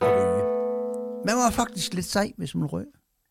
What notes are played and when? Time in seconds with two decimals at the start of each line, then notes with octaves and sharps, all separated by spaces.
0.01 A3 B3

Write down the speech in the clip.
at ryge. Man var faktisk lidt sej, hvis man røg,